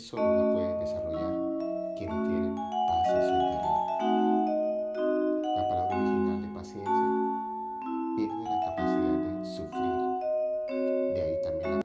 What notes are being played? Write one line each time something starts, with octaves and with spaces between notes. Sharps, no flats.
A3 C#4 F#4 D#5
F#3 C#4 E4
E5
A3 C#4 F#4
G#5
F#5
F#5
F#3 C#4 F#4 D#5
E5
F#5
G#5
G#5
A5
G#5
E5
A3 C4 D#4 F#4 F#5
D#5
C4 D#4 F#4 D#5
F#5
G#3 C4 F#4 G#5
A3 C#4 F#4 A5
C4 E4
G#5
F#5
E5
F#3 C4 D#4 F#4
C4 F#4 F#5
D#5
C4 F#4 C#5
G#3 C#4 F#4 E5